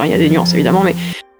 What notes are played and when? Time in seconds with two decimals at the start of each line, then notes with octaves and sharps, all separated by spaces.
0.11 F2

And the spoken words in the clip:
Hein. Il y a des nuances évidemment, mais